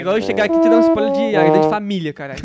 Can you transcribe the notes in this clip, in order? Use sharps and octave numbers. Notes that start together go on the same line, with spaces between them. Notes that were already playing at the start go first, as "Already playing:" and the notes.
G2
E4
C#4
D#3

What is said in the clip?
igual eu chegar aqui e te dar um spoiler de A Grande Família, caralho.